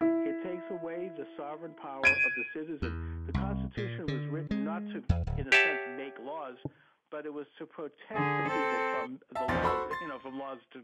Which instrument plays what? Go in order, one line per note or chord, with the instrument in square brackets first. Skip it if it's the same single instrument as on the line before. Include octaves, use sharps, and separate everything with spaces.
[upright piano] E4
G#6 D7 D#7
[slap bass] E2
C2
A#2
D3
G#3
E2
D1
[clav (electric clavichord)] G4 C#5 E5 F#5 A5
[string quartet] D3 [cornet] G#4
[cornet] C4 [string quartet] A4
[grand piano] E5 A5
F1 A#1 E2 C5 A6
F#4 A4 C5 B5 C#6 E6
C6 A6